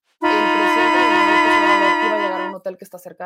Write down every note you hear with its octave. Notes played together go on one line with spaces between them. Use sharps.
D#4 F4 B5